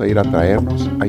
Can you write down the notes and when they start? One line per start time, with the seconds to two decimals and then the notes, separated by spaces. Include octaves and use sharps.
0.09 G#2
0.24 C3 C4
0.39 F2
0.54 F2
0.70 C3
0.80 C4
0.85 C#4